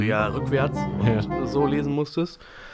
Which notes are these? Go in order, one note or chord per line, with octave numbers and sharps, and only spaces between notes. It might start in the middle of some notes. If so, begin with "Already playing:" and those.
D2 C5
C3 A#4
D2 F4
C2 D4
C2
D4
D#3
C4 F4
D#3
G4
A3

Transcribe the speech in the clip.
du ja rückwärts und Ja. so lesen musstest.